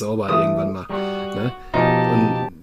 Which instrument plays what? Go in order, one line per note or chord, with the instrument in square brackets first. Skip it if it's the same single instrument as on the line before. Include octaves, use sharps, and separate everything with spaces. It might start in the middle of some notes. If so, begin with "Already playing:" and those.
[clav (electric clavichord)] E3 A3 [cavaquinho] D#6
[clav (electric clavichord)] G3 G4 A#5 [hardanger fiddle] F#4
[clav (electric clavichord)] B2 F3 C#4 [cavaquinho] D#4 [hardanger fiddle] G4 A5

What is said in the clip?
sauber irgendwann mal. Ne? Und